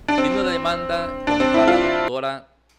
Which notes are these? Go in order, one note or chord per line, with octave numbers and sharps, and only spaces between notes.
D4
C4
D4
C4
E4
F4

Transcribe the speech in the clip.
tiene una demanda contra la doctora